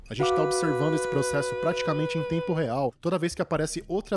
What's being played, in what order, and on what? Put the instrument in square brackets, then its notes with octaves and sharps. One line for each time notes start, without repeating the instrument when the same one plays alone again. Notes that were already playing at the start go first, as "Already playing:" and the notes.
[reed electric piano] F#4 F5 D6 [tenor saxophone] B4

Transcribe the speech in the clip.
A gente está observando esse processo praticamente em tempo real toda vez que aparece outra